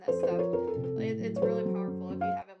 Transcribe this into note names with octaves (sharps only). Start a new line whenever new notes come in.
F2 A4 C5
A4 C5
F3
A#4 C#5
F2 A#4
A4
C3
A4
A2
F#3
C#5
F#3 A4 C5
F#3
F#2
F#2
F5